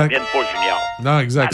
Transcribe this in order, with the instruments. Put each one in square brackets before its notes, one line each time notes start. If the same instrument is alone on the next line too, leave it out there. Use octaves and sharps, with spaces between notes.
[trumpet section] A4 D5 E5
F5 A#5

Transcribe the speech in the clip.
ne reviennent pas junior. Non, exact.